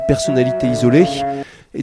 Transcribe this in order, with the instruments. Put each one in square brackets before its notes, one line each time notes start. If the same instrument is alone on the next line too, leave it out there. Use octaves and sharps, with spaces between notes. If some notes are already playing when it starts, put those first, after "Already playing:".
Already playing: [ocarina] E5
[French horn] F#3
D3
[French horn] C#3 [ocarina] F5
[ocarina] F5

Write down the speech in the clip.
personnalité isolée, et